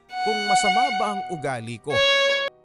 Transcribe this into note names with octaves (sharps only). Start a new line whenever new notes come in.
F#5
C#5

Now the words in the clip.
kung masama ba ang ugali ko.